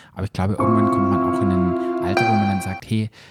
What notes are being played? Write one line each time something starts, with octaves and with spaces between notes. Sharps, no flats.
C4 E4 F4 C#6
G5